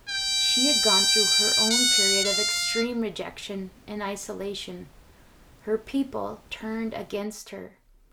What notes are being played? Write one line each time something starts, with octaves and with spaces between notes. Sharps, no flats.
G5
F#5
F5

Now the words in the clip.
she had gone through her own period of extreme rejection and isolation. Her people turned against her.